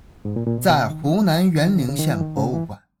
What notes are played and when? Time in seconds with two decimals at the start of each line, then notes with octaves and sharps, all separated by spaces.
0.25 G#2
0.36 A#2
0.47 A#2
0.58 B2
0.69 B2
0.80 C#3
0.90 D#3
1.02 E3
1.12 F#3
1.56 E3
1.67 D#3
1.78 C#3
1.89 C#3
1.99 D#3
2.10 E3
2.21 D#3
2.37 C#3
2.53 E3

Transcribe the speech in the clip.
在湖南沅陵县博物馆，